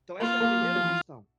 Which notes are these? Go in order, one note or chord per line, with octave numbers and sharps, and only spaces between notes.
A#3 F4
A#3
F3
F3
E3